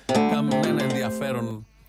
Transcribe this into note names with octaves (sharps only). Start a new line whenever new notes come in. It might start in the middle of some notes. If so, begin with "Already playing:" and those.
C3
D2 D3 A3
A3
C3 C4
A#2 G4
C3 C5
D3